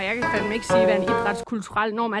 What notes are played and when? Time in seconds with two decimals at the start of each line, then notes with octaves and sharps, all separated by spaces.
0.22 E4
0.36 B4
0.69 F#3
1.07 A#3